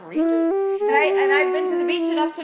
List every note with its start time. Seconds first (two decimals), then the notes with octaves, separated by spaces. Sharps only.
0.15 D#4
0.21 E4
0.51 G4
0.79 G#4
0.89 A4
0.99 G#4
1.04 F#4
1.10 G4
1.39 F#4
1.70 F4
1.99 E4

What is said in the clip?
really? And I and I've been to the beach enough to